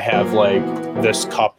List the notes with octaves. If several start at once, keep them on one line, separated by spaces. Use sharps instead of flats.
A#2 F#3 A#3
E3 B3 F#4
F#3 A#3 E4 G4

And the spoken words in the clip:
have like this cup